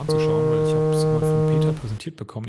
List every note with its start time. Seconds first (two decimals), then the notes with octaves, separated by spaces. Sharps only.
0.09 D#3
1.22 D#3